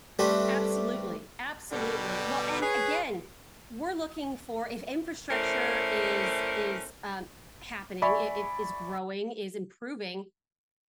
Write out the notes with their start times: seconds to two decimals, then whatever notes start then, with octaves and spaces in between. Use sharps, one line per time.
0.19 G3 A3 C4 D4 G4 B4
1.72 B2 D3 G3
2.62 G#4 B4 C#5
5.29 A3 C#4 E4 A#4 C5 D5
8.02 D5 E5 G#5 B5 C#6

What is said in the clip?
Absolutely. Absolutely. Well, and again, we're looking for if infrastructure is is um, happening, it, it is growing, is improving.